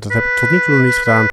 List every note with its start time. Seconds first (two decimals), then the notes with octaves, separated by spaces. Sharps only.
0.11 B4
1.05 B4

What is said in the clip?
Dat heb ik tot nu toe nog niet gedaan.